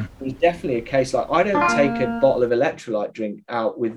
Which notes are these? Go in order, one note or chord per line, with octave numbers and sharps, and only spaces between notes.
D4
F4
A#3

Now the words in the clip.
that. There's definitely a case like I don't take a bottle of electrolyte drink out with